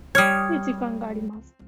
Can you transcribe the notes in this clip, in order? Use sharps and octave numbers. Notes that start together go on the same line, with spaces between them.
G3 C#5 D#6 F6 G#6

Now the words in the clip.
っていう時間があります。